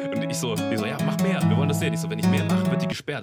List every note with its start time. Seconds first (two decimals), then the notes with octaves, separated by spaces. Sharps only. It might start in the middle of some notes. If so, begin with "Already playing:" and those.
Already playing: C#4
0.16 E3
0.56 G#2 C#4
0.78 A3
0.99 E3 G#3
1.19 F#3
1.40 G#2 E3
1.81 E3
2.23 G#2 F#3
2.37 G#3
2.49 F#3
2.65 E3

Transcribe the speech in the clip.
Und ich so, die so, ja, mach mehr, wir wollen das sehen. Ich so, wenn ich mehr mache, wird die gesperrt.